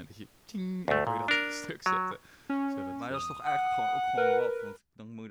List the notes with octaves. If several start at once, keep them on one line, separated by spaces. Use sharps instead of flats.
D2 A3
A#2
D4 A#4
F#3
C#4
D#6
F#5
A#4 B4